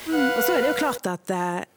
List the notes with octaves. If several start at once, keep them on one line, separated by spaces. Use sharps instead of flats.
B4 F5 F#5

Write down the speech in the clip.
Mm. Og så er det jo klart at eh,